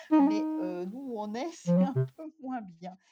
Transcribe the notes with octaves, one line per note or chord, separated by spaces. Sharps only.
D#4
C#4
D#4
F3
F#3
C3